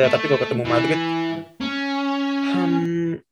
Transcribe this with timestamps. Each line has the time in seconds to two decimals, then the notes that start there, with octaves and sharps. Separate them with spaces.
0.03 A3
0.65 E3
1.61 C#4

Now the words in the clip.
ya, tapi kalau ketemu Madrid, Hmm. Hmm,